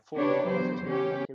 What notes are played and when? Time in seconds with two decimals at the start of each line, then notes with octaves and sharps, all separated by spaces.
0.15 C#3 D4 G4 B4 C#5
0.47 E2 F#3 C5
0.83 C#3 C#4 G4